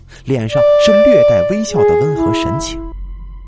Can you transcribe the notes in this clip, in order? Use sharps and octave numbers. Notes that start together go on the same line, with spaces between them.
D5
G#4
E4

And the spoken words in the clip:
脸上是略带微笑的温和神情。